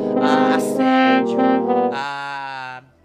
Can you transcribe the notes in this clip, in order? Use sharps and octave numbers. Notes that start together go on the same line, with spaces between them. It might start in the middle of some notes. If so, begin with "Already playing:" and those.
Already playing: C3 D#3 G#3 B3
C4
C4
A#2 G3 A#3
C4
B3